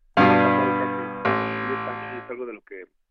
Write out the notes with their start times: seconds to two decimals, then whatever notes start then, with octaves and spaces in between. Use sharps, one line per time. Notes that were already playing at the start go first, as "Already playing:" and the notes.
0.17 G2 B2 B3 D4 F5
1.25 A1